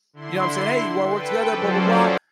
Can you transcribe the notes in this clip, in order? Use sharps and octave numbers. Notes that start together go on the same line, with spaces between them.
D3 E4 C6
A4 B4 G5
F3 F#3 C#4 A4 C5 D5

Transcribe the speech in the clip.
you know what I'm saying? Hey, you want to work together? Blah blah blah.